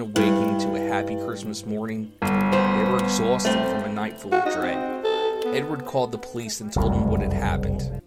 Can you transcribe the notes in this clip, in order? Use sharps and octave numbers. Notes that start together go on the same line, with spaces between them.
G2 E4
G1
B3 C5
A3 C4
F#4
D#4
C4
A4
B3
F#1 C2 F2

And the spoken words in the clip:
awakened to a happy Christmas morning, they were exhausted from a night full of dread. Edward called the police and told them what had happened.